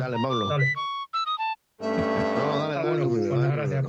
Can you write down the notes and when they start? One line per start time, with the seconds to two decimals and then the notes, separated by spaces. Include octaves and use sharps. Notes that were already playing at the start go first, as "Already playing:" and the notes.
0.14 A#5
0.29 D6
0.59 B6
0.76 C#6
1.13 E6
1.26 D#6
1.38 A5
1.81 G2 A3 C#4 E5
2.83 F4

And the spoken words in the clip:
Dale, Pablo. Dale. No, no, dale, Ah, dale bueno, tú primero. dale nada, tú gracias.